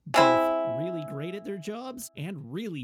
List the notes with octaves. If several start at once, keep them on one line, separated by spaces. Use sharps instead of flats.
G#3 C4 E4